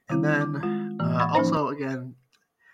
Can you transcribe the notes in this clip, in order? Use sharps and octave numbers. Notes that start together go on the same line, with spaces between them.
D#3 G3 C4 E4
D6
G#3 F4
A2 E3 A#3
F#5 B5 C#6 G#6 A6
F3 A#3 C#4 D#4 C5